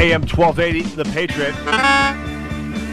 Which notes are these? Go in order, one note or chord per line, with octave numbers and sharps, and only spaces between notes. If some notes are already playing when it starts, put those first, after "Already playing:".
D3
A3
C4
C#4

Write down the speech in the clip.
AM 1280, The Patriot.